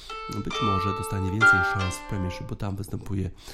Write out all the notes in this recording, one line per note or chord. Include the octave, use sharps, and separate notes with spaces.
A4
A4 D#5 D6
D4 G4 F6 F#6
D4 C5